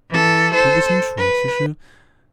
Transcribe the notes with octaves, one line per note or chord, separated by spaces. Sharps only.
E3 A4
A4 C5
B4